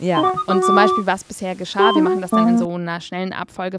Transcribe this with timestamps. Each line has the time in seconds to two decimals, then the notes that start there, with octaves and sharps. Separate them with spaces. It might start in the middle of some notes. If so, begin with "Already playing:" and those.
0.13 D#4 C6
0.22 F#4 D6
0.36 D#6
0.49 F#4 D#6
0.62 D6
1.79 G4 C6
1.95 D#4
2.05 F#4
2.32 A3 D6
2.46 A#3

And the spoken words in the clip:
Ja. Und zum Beispiel, was bisher geschah, wir machen das dann in so einer schnellen Abfolge